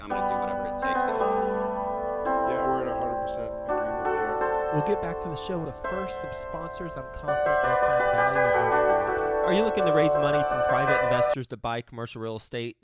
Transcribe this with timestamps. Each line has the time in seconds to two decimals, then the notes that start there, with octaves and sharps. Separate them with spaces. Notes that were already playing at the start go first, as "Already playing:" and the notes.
0.10 G3 B3
0.82 C4
0.95 B3
1.08 A3
1.20 G3 B3
2.25 C4 E4
3.68 D4 F#4
4.05 F#4 A4
4.41 A4 C5
5.84 C5 E5
7.28 D5 F#5
7.46 C5 E5
7.63 B4 D5
7.82 B4 D5
7.99 G4 B4
8.18 G4 B4
8.35 G4 B4
8.53 F#4 A4
8.71 D4 F#4
8.89 E4 G4
9.07 F#4 A4
9.44 C5 E5
9.79 D5 F#5
10.14 C5 E5
10.33 D5 F#5
10.51 D5 F#5
10.69 C5 E5
10.87 B4 D5